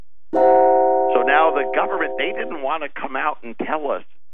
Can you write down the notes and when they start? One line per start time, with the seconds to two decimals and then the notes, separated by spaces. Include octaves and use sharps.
0.33 E4 G4 C5 E5 F#5 A#5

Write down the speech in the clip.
So now the government they didn't want to come out and tell us